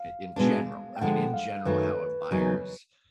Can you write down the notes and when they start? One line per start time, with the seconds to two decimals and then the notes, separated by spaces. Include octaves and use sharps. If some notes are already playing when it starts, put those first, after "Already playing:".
Already playing: F5
0.36 B2 G#3 B3 D4
0.96 G5
1.01 D3 F3 G#3 F#5
1.34 F5
1.65 F#2 D#3 F#3 A3 B4
2.31 E2 C#3 F#3 A#3 D#4